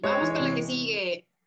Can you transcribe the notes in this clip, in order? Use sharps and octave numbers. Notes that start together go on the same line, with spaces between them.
G#3 C#5
E3
C#5
C3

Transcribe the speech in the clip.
Vamos con la que sigue.